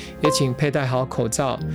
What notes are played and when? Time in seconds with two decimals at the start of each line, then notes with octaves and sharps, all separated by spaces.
0.25 C5